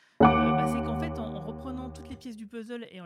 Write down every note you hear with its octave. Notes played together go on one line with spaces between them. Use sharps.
D#2 F#5 D6